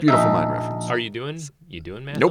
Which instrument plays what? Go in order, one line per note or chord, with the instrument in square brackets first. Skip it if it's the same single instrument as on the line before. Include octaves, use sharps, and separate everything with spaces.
[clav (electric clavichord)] A#1 D#4 E5